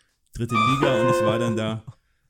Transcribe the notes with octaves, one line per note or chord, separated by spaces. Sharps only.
D6 D#6
F4 C5 A#5 F#6